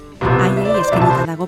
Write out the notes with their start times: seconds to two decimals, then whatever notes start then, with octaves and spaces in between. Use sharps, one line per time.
0.21 C2 C3 F3 B3
0.57 E5
0.65 D5
0.74 C5
0.83 D5
0.92 C2 C3 F3 E5
1.02 A5
1.09 C5